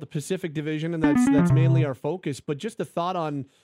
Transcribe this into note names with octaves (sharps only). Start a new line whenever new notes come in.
D4
B3
C#4
F3
C3